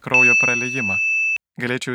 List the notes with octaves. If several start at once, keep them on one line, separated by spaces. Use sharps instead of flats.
E7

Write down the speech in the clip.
kraujo praleimą. Galėčiau